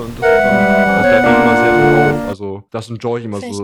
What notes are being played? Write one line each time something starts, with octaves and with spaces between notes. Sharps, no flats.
G#3 A#4 B4 E5 F#5
G3
E3 F3 C#4
B3 C5 C#5
A#3 D4 F4
D3